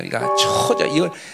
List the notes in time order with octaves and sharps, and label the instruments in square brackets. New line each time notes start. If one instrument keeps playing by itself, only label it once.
[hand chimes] G4 D5 G#5 C#6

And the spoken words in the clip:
그러니까 처자 이걸